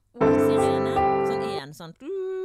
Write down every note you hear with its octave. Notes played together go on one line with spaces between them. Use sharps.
G2 D3 C4 E4 A4
G4
G4